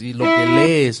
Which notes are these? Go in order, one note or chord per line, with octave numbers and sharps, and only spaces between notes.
E4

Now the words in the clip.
y lo que lees,